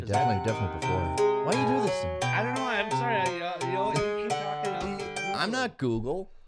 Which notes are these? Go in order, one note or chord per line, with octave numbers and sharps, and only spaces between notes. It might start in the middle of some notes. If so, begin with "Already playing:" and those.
C3 F#5
D#3
C3 G5
G#3
B2 G#5
F#3
B2 G5
A3
C3
F3
C3
G#3
D3 F#5
G3
D3
G5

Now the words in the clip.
'Cause that- Definitely, definitely before. Why you do this to me? I don't know. I'm sorry. I, you know, you know, you keep talking. I'll keep. Googling. I'm not Google.